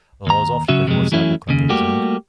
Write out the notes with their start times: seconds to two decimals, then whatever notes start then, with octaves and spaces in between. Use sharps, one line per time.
0.27 D#2 A#5
0.68 C#3 F#3 C#4 F#4 E5
0.87 F2 C3 D#3 F#3 G#3
1.12 E3 F#3 A3 C#4 E4
1.49 D#2 C#3
1.69 G3 A3 A#3 F#4 G4